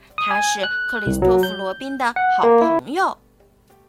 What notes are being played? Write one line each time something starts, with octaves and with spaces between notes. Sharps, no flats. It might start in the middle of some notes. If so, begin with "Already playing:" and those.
D#6
G#5
F#6
C2
F#3
G6
F#5
A#3
E4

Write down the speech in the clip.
他是克里斯托弗·罗宾的好朋友。”